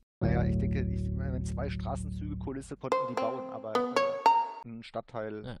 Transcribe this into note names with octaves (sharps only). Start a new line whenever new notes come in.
G1 D2 A2 F#3
C5
C4
B3
C#5
A#5